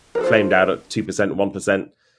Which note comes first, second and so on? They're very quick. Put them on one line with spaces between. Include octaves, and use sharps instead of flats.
A#4 F#4 A4 C5 F4